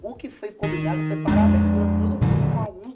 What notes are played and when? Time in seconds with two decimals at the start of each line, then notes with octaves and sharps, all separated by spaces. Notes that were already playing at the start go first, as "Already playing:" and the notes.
0.63 D#3
1.28 F2 G#3 D4
2.21 A#2 D3 E3 F#3